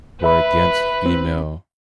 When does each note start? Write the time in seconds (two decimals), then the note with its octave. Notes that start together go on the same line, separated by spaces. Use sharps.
0.24 B4 E5 B5
1.06 C4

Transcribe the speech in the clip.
were against female,